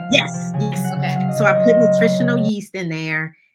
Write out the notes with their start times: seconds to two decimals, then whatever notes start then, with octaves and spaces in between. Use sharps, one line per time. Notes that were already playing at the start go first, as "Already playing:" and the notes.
Already playing: F3 F5
0.12 C3
0.34 F3
0.54 C#3 G#5
0.74 F#3
0.84 F#5
0.96 C#3
1.15 F#3 F5
1.28 D#5
1.36 C#3
1.42 C#5
1.55 F#3 D#5
1.77 C#3
1.98 F#3
2.19 C#3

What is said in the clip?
Yes, yes. Okay. So I put nutritional yeast in there,